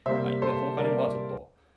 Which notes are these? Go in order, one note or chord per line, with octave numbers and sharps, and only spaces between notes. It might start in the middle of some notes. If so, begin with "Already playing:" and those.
C3 G3 A#3 C5 E5
A4 C5
C3 G3 A#3 A#4 D5